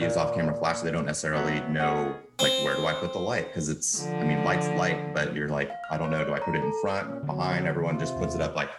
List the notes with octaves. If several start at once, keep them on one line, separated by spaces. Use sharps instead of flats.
A#2
G2 C3 F#3 B3
C#4 G#4 D#5 F#5
C4
D3 F3
F5
F6
C#5
D5
A#5
A4
A#2 C#4
D3 F#3 B3
C3 F4
D#2 A3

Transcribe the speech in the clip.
use off camera flash, they don't necessarily know like where do I put the light because it's I mean light's light, but you're like I don't know do I put it in front, behind? Everyone just puts it up like